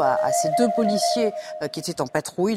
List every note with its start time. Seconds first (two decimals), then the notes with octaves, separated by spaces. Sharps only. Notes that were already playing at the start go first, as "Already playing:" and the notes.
0.03 D#5
0.17 D#5
0.31 F5
0.44 D#5
0.52 F5
0.60 D#5
0.68 F5
0.76 D#5
0.84 F5
0.93 D#5
1.01 F5
1.09 D#5